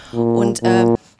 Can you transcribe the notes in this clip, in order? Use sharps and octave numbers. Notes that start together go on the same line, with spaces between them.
A#2
A#2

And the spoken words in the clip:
Und äh,